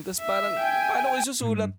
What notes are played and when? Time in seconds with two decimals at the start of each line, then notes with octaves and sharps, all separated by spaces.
0.20 E5
0.59 G5 G#5